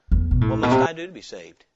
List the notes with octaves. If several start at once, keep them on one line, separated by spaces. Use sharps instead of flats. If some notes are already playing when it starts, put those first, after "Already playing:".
E2
B2
A2
B2
C3